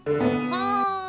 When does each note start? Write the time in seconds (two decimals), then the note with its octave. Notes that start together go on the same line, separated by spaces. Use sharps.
0.06 D3
0.20 B3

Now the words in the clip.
うん。はあ。